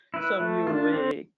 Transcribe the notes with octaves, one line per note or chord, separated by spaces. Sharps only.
E4 B4
A3
D4 F4
C4